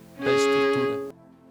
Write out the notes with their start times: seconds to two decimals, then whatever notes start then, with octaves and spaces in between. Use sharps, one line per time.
0.19 C#4 G#4